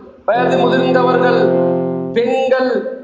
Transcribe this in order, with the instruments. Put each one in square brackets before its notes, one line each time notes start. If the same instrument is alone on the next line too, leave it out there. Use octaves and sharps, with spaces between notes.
[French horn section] C3 F3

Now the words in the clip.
வயது முதிர்ந்தவர்கள் பெண்கள்